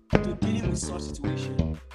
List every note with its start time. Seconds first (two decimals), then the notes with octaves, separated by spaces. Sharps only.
0.12 G1 E2 A#2 G#3
0.42 G2 B2 A3
0.63 C#2 B2 F3
0.82 D2
1.24 G2 C3
1.59 D#2